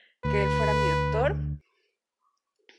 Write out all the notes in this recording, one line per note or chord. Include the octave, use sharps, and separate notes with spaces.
D2 B4